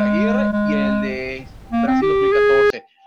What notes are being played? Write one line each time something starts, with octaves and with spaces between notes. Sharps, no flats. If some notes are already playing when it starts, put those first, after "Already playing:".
Already playing: G#3
G#3
A#3
C4
G4
G#4